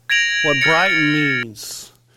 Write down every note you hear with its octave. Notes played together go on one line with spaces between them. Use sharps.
G#6 A#6 D7 F7 F#7
F6 A6 C#7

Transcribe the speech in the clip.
what Brighton needs